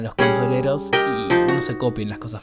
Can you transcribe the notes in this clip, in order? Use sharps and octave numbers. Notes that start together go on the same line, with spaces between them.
G3 C#4 G#4 F#5
G4 A#4 D#5 G5
F3 D#4 C5
F#4